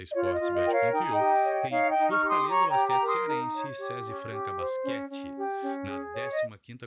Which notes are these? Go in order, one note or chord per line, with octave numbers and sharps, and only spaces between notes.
D#5
F4 C#5
C#5
D#5
F4
D#5
A#4 G5
C#5 F5
D#4 G5
G#5
D#5 G5
G4
C#5
D#4 C#5 F5
D#5 G5
D#4
C#6 F6
G4 C#6
C6 D#6
C#5 A#5 C#6
G5 A#5
G4
G5 A#5
A#4
C6 D#6
D#4
C#5
G4
C#4
G4
C5
C#4
C#4
G4
C#4
G#4
C#5
D#5